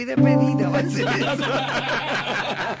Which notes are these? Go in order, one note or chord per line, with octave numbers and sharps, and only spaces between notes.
C#3 C4 D4